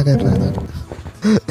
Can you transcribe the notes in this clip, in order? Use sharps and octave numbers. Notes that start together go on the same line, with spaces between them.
A#3
G2
F#2